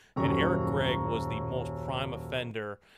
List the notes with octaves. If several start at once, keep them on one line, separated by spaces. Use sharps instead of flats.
D#1 F#2 A#5 C#6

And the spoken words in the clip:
And Eric Gregg was the most prime offender,